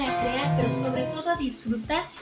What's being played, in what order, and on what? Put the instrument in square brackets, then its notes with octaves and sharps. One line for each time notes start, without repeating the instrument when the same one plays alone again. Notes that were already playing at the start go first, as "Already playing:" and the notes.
[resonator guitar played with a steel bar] A#2 F3 F4
[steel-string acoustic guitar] B4
D#3
C3 B4
D#4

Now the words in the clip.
a crear, pero sobre todo a disfrutar